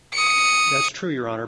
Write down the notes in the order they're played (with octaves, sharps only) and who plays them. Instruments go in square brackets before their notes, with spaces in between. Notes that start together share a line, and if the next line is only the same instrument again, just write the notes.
[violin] D#6 C#7